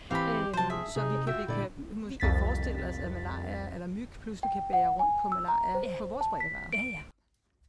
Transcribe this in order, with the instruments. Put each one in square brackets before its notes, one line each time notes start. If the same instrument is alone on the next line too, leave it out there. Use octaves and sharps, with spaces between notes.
[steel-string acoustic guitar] E3 C4 [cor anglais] G4 [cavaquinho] F5 B5
[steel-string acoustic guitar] C3 F3 [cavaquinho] C5 A5
[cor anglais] G#4 [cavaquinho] E5
[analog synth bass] C3 [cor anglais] D#4 [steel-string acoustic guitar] G#4
[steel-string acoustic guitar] F4 F#4 [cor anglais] E5 [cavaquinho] G5
[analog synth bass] A#2 [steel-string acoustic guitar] D3 D5 [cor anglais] E4
[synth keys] C2 F2 A6 B6
[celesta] G5
F#5
G#5
E6
A#5
C5
A5
B6
D7